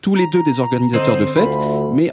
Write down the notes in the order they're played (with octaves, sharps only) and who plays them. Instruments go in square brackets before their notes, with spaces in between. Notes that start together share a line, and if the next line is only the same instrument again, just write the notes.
[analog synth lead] A#5
[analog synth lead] D3 [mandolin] C4 D#5 [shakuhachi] C5
[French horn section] D2 [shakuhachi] F4 [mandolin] B5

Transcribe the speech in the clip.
tous les deux des organisateurs de fêtes, mais